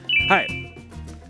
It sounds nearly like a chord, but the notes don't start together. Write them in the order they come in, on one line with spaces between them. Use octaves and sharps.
F#7 E7 D7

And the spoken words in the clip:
はい。